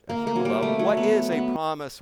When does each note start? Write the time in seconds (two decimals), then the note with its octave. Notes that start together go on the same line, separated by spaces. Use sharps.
0.09 A#3
0.27 A#3
0.36 F#3
0.45 G3
0.63 A3
0.79 F#3
0.97 B3
1.32 B3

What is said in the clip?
a human level, what is a promise